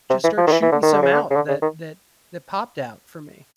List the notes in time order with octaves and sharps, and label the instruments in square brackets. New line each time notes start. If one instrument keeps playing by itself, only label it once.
[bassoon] C3
E3
F3
D#3
E3
E3
D3
D#3
D3
C#3
D3
C#3
D3
C#3
D#3